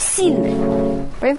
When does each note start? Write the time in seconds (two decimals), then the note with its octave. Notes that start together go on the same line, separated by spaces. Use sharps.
0.22 C#3 F#3 A3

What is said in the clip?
сильная. Понятно,